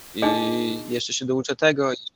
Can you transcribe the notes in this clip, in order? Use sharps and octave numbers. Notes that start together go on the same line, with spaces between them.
D4 D#4 G#4 D#5 D6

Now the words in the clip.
I jeszcze się douczę tego i